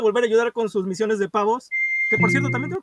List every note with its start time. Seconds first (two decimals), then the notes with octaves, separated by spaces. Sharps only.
1.72 C7
2.17 B2 F3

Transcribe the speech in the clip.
volver a ayudar con sus misiones de pavos. Que por cierto, también tengo